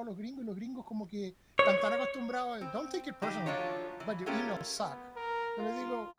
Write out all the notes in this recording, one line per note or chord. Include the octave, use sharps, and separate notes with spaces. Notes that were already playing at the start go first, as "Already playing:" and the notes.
C#5
C4
D#3 D#4 G4
F3 F#3 A3 D4 F4 C#5
E3
G#3 A3 C#4 F4 G4 A#4
B3
A#4
F4